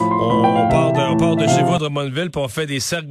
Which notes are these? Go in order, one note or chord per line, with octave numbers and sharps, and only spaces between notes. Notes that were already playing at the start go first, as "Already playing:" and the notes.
Already playing: A2 F3 B5
C6
A2 F3 B5
G5
F5
C3 E3 E5
A5
A2 E3
E5
C3 F3 F5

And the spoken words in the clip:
on, part de on part de chez vous à Drummondville pour on fait des cercles